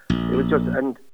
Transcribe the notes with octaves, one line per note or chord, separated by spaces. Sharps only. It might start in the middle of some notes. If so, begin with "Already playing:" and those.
A#1